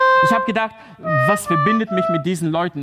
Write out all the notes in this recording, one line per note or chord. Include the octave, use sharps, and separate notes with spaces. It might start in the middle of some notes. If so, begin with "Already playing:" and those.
Already playing: C5
D#5
D5
E5